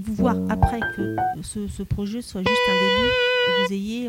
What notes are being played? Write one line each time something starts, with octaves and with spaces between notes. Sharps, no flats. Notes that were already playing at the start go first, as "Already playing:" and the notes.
F#2
G5
G6
A2
F#5
B4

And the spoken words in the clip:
vous voir après que euh, ce, ce projet soit juste un début et que vous ayez